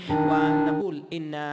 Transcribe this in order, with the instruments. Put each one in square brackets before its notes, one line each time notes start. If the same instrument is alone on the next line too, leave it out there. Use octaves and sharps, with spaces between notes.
[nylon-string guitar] D#3 [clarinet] D4